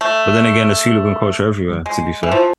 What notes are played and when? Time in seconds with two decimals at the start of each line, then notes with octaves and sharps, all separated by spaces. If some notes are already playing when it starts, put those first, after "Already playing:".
0.01 A3
1.86 G#3
2.23 E3
2.32 F3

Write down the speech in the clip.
But then again, there's hooligan culture everywhere, to be fair.